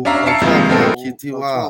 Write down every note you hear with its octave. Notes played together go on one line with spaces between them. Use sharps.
C#4 D4 E5 F5 A#5
E5 A5 C7 C#7
G2 C3 D#3 F3 G#3 A#3
G#3 A3 B3 C4 A4 A#4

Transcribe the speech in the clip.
เราชอบแนวคิดที่ว่า